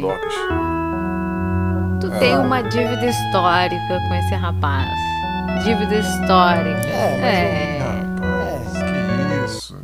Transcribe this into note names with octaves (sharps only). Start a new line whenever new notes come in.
A4
G#4
F#4
E2 E4
F#3
F#2
F#3
A2 F#4
G#4
A2 A4
E5
F#5
A2 G#5
A2
F#2
F#2
E2 A5
F#3
E5
F#5
E2 G#5
F#5
F#3
E5
E5
A2 D5
A2
E2
F#3
E2 B4
F#3
E5
D5
A2 C#5
C#5
B4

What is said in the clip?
Piadocas. Tu é. tem uma dívida histórica com esse rapaz. Dívida histórica. É, mais é. ou menos. Rapaz, é. que isso.